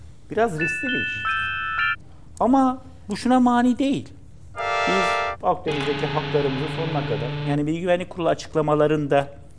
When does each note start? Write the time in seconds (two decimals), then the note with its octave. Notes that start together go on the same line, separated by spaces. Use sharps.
0.58 F#6 A6 E7
0.87 F#6 G7
1.25 E6 G6 D#7
1.78 F6 G6 A6 D7 F7
4.57 G4 A4 A#4 D5 E5 F5
5.68 D3 G#4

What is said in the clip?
biraz riskli bir iş. Ama bu şuna mani değil. Biz Akdeniz'deki haklarımızı sonuna kadar yani Bilgi Güvenlik Kurulu açıklamalarında